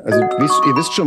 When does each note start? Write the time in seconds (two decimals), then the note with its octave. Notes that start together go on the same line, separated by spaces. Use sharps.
0.11 F#4 A4 C#5 D#5
0.22 F#5
0.31 E6
0.41 D#6
0.50 C#6
0.63 C#6
0.76 B5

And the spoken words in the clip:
also wisst, ihr wisst schon,